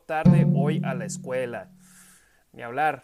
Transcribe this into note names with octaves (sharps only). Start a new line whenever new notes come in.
D3 F3 F#3 A#3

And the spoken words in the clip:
tarde hoy a la escuela. Ni hablar.